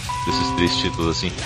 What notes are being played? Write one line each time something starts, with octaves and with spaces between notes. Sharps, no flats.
B5
C4 G4 B5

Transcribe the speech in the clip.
desses três títulos assim.